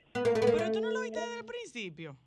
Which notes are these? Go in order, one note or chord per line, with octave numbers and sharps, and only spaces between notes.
B3
A#3
A3
B3
A#3
A3